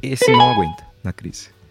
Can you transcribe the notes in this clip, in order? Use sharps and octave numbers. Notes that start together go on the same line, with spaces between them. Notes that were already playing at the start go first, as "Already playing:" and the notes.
B4
A4
B5
G#5